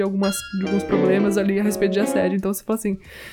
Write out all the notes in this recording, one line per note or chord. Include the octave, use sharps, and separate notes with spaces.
F6 G#6
F2 D#3 G5
D3 F#3 B3 C4 D4
E4 G4
F#3 G#3
F3 C4 C#4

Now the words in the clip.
algumas, de alguns problemas ali a respeito de assédio. Então você fala assim.